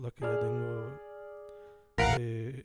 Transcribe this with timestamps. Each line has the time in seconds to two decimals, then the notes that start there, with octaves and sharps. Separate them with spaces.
0.22 G#4 D5 F6
1.98 D#1 A1 A#4 F5 F#5 A#6 B6 D7